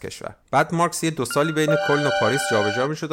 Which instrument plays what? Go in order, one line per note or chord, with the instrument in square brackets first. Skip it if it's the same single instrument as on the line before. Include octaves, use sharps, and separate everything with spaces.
[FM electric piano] F6
[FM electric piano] D5 F6 [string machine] G5 F#6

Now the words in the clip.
کشور. بعد مارکس یه دو سالی بین کلن و پاریس جابجا می‌شد